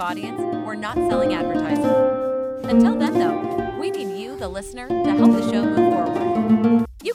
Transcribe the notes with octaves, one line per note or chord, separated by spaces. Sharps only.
D#4
G4
F4
D#4
F4
C4
D#4
F4
D#4
D4
C4
C4
A#3
D4
D#4
F4
G4
F4
G4
F4
D4
A#3
G3
A#3
D#4
F4
F4
D#4
G4
F4
A3
A3
A#3